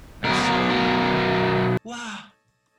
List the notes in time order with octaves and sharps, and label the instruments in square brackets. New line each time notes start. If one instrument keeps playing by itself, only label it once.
[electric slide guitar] B2 F#3 B3 A#4
A#4